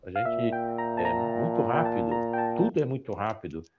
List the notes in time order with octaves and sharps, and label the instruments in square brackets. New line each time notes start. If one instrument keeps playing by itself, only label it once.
[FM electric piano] F5
[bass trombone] A#2 [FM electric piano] E5
[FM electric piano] G5
A#5
A5
A#5
G5
A5
A#5
G5
A5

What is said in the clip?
A gente é muito rápido, tudo é muito rápido,